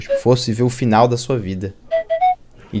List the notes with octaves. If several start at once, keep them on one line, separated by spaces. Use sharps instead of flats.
C#5
E5
E5
F#5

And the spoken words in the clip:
fosso e vê o final da sua vida. E